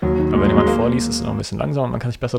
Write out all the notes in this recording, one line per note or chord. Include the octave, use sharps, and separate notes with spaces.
D#2 F#3
D#3
D#2 G#3
F#3
D#3
G#3
A#3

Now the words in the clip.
Aber wenn jemand vorliest, ist es noch ein bisschen langsamer und man kann sich besser